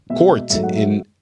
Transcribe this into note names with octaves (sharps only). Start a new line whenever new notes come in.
B2 G#3 E5
G#2 F#3 A3 E5
F#5
E5